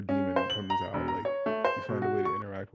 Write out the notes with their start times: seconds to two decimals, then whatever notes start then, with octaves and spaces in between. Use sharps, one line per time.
0.09 C#4
0.36 C5
0.50 F#7
0.70 A#5
0.94 E1
1.08 A#5
1.25 C#5
1.46 A3
1.65 C5
1.89 B2
2.02 F#4
2.25 C#6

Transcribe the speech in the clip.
demon comes out like you find a way to interact